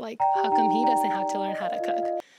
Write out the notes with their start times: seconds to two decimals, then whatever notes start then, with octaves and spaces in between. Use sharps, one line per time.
0.20 D5 G5 A#5
0.35 G4
0.52 D#4 G5 A#5
0.68 D#4
0.84 D5 G5 A#5
1.00 G4
1.16 D#4 D5
1.32 D#4
1.48 D5 D#5
1.62 A#4 F5
1.75 F4 D#5
1.89 F5
1.96 F4
2.03 D#5